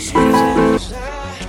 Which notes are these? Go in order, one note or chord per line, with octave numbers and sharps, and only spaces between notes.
E3 A3 C4 B5
G#5 B5
E3 A3 C4